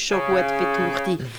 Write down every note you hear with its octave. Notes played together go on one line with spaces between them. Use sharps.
C#3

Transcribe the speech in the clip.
schon gut betuchte